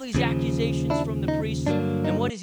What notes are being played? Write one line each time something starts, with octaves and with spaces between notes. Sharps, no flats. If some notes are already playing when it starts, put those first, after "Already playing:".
D#2 C#3 F3
D4 E4
D#4
G2 D3 F#3 A#3 D4
D#4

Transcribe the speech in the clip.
these accusations from the priests. And what does